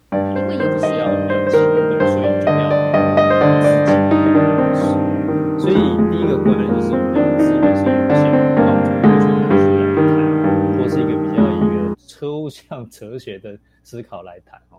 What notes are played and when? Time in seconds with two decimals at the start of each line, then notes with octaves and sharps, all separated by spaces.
0.12 G2 D5
0.36 C5
0.59 D#3 C5
0.83 D#5
1.06 G2 D5
1.30 C5
1.47 C5
1.53 D#3 A#4
1.77 A#4
2.00 G2 C5
2.24 D5
2.47 D3 D#5
2.71 D5
2.94 G2 D#5
3.17 D#5
3.30 C5
3.41 D3 D5
3.64 D5
3.87 G2 D5
4.11 D#4
4.26 D#4
4.35 D#3 D4
4.58 C4
4.81 G2
5.28 D#3
5.64 G3
5.75 F2 G#3
5.99 G#3
6.22 D#3 G3
6.46 G#3
6.69 F2 A#3
6.93 C4
7.16 D#3 D4
7.39 D#4
7.63 G2 D4
7.86 C4
8.10 D3 D4
8.33 C4
8.57 G2 A#3
9.03 D3 G#3
9.50 G2 G3
9.97 D#3
10.44 G2
10.92 D#3
11.38 F2 G#3
11.61 G#3